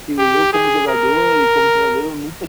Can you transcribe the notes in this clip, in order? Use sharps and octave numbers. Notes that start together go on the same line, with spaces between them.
G4
G#4
A#4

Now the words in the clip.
que eu, como jogador e como treinador, eu nunca